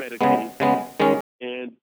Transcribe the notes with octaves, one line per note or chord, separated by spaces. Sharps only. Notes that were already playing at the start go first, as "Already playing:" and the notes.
C#3 G#3 B3
C#3 G#3 B3
D#3 G#3 C#4